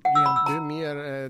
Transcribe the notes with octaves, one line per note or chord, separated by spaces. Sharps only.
F#5
E6
B5
E6
A#5